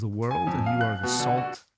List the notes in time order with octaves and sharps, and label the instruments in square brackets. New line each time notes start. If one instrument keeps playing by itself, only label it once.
[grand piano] G#5
F2
F5
F#6
B2
D3
F#4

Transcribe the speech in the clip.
the world and you are the salt